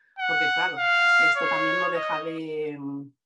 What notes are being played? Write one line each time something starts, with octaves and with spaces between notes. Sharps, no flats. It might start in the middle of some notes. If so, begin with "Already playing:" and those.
F#5
F5
C#5
D#5